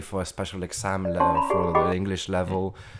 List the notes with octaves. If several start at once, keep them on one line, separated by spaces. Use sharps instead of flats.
D5
C#4 C#5 A5 C6 C#6
A#5 B5
G4 G#4 D5
G4 G#4 D#5 G5 B5 D6